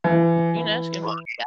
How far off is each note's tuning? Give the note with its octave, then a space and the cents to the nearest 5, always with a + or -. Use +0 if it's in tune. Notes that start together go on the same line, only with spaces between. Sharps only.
E3 +30
E3 +10